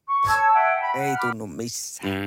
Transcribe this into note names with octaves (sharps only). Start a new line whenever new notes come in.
C#6
C#5 A5 E6 G#6
E5 F#5 G5
B5
F#5
B5 D6 F6